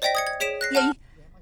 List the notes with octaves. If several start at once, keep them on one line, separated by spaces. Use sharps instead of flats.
C5 D5 D#5 G5 A#6 B6
D#6 G#6 C#7
G#6
G#4 C#5 B6 D7 E7
F#6 A#6 C7
F#5 A5 F6